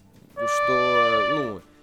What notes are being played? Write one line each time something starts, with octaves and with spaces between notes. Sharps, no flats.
D5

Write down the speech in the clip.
что, ну,